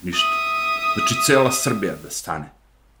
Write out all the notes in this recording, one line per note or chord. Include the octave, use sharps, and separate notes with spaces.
E5 D#6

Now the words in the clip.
Ništa. Znači, cela Srbija da stane.